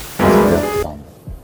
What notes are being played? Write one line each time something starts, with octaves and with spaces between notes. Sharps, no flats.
C2 F2 E3 F#3 G#3 A#3
D4
G#4